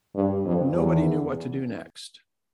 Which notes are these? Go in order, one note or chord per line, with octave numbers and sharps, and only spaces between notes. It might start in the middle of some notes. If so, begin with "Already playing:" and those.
G2
F2
E2